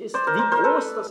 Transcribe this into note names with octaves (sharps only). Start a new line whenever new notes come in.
C5 D5
A#4 C5
A#4 C5
A#4 C5
A4 B4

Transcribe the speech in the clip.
ist, wie groß das